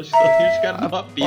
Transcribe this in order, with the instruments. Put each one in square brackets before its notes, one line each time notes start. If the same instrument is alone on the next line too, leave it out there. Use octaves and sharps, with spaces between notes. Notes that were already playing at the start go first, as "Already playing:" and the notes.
[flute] E5 [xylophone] A#5